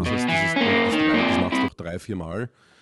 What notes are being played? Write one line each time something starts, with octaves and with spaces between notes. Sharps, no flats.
B2
E3
A#3 C#4
D#3
A#2 C4
C3 E4